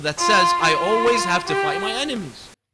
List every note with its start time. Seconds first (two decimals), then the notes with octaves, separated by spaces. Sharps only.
0.19 F4
0.61 F4
1.47 G4